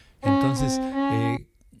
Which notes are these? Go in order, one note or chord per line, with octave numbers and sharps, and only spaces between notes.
C#4
C4
C#4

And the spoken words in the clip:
Entonces, eh,